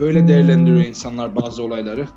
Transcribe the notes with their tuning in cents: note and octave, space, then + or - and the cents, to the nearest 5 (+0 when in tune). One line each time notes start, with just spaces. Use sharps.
E3 +45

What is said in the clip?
Böyle değerlendiriyor insanlar bazı olayları.